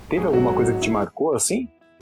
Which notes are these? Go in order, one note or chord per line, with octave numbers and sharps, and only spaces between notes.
G#1 G#4
F#3 F#4
G#1
G#2
E4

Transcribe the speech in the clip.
Teve alguma coisa que te marcou assim?